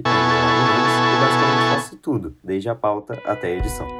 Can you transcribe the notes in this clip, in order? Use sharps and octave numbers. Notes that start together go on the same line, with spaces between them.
B2 E4 A4 G#5 C#6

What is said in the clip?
underline Nunes, e basicamente faço tudo, desde a pauta até a edição.